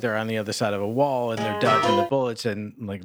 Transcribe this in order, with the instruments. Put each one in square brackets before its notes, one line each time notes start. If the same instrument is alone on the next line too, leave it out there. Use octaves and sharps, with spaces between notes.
[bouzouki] G#3
D#3 G4 E5 A#5
F4 B4 C5